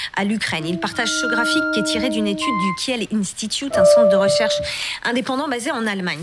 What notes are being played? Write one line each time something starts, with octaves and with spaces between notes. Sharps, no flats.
E4
D#4 F6
C6
D5 E5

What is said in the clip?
à l'Ukraine. Il partage ce graphique qui est tiré d'une étude du Kiel Institute, un centre de recherche indépendant basé en Allemagne.